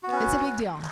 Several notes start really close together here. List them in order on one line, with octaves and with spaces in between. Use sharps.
F#4 B3 C#4 B4